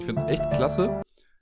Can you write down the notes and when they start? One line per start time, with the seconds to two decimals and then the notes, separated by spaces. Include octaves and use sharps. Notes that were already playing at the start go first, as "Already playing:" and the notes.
Already playing: F3
0.16 D2 E5
0.40 E5
0.51 D2 D5
0.86 G3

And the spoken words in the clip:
Ich finde es echt klasse.